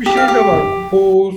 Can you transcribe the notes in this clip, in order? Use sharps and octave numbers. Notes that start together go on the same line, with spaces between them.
G4
F5
G4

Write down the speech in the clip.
bir şey de var. Po,